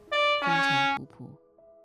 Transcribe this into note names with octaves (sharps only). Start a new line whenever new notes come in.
D5
C#4